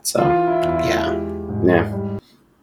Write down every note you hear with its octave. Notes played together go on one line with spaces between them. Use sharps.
E3 F4
E4
E2
E4
F4
F4
G#3 G4
G#2
G3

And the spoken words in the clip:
So yeah yeah.